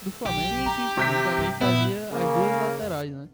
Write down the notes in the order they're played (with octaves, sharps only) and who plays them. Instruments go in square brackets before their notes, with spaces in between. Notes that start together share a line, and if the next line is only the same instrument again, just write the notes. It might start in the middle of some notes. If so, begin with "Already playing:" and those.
[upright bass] B1 C4 [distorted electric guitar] G4
[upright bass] C#4 [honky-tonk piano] A#5
[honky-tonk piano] C3 G6 B6 [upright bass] D#3
[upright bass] G2 G3
[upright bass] F#2 A#2 [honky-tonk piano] B3 [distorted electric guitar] E4
[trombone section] C#3 A#3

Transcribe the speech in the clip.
Do Flamengo. Sim, sim, sim. que também fazia as duas laterais, né?